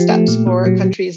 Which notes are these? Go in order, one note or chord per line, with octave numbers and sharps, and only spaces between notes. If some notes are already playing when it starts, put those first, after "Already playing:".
Already playing: F3 G4
A3
A#2
A#2
F#3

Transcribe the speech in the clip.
steps for countries